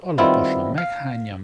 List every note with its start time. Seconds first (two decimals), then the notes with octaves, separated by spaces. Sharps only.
0.18 D#3 G3 B3 C4 E4 F4
0.78 F5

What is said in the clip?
alaposan meghányjam,